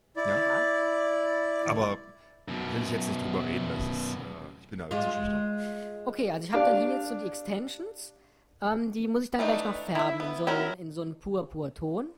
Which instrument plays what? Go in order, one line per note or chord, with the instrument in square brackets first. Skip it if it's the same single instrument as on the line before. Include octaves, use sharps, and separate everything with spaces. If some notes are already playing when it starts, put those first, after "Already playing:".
[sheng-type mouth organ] E4 D5
[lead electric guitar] F#2 B2
[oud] G#3 F4
[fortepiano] D4 G4 D5 F5
[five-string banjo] E3 A3 D4 D#4
E4 E5
B3
C#4 E4 F#4 A#4 B5